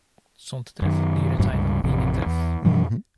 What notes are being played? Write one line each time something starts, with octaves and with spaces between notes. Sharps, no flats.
F#2 D#3
G#1 F2 G#2 F#3
C#2 G2
A1 F2 C3
E2
B2 E3 F3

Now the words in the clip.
sånt treff. Dyret tegna ingen treff. Mhm.